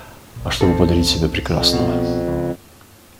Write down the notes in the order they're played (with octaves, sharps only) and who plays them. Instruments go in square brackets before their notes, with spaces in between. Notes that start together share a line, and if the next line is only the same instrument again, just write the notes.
[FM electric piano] A1 A#2
[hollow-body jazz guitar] C4 A4
[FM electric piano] C2
[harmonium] F2
[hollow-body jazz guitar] B2
C#2